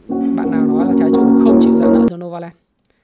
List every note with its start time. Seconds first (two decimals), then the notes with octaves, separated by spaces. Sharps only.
0.09 A#3 C#4 F#4
0.43 A#3 C#4 F#4
0.78 A#3 C#4 F#4
1.13 A#3 C#4 F#4
1.47 A#3 E4 A#4 C#5
1.82 A#3 E4 A#4 C#5